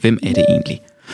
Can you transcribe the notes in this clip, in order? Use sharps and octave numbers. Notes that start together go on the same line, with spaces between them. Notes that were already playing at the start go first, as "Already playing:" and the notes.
C#4
B3
D5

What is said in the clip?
Hvem er det egentlig?